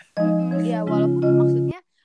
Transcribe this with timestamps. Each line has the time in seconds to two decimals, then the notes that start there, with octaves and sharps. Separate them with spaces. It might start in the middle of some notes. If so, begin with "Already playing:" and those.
0.17 F3 G#3 D#4 D#5
0.51 F3 G#3 D#4 C#5
0.87 C#3 G#3 C#4 F4
1.22 C#3 G#3 C#4 F4 D#5